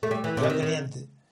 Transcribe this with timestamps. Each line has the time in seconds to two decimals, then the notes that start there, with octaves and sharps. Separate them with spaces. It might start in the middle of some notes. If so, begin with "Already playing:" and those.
0.03 A3
0.11 G3
0.24 E3
0.37 C3
0.43 E3
0.50 D#3
0.63 D#3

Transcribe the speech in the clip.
era teniente